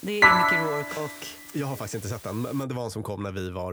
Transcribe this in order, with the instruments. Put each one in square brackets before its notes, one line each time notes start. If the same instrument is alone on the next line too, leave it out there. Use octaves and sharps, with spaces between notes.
[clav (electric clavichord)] D4 E4 [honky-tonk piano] B6